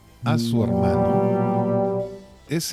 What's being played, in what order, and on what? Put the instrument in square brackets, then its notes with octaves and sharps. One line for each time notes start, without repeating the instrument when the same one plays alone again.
[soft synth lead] A#2
[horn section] B2 F#3 G3